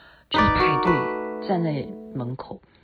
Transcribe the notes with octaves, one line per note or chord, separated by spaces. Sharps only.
D#4 B4 D5
F#4 A#4
A3 B4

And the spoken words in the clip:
就是排队。站在门口，